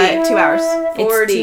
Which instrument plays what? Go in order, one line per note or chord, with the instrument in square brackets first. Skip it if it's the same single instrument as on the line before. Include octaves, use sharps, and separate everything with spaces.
[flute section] E4 E5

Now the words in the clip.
Uh, two hours. It's 40.